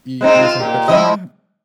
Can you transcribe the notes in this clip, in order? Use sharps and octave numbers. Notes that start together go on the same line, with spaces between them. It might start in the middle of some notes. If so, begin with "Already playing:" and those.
G#3 C4 D#4
F4
A#2 G4
F3 E4 D#5